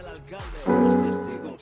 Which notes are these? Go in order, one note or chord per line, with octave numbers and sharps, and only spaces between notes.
F#2 F#3 B3 G#4 B4